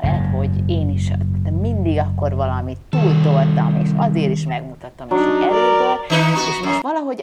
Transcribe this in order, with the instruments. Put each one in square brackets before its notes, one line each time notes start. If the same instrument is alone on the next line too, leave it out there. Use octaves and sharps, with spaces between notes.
[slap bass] F#1 G#2
[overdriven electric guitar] C2 A4 [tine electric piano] D#3
[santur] F#3 [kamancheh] D4 D#4
[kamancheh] A#4 D5
[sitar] D#3 D#4 B4
B3 F#4
F#2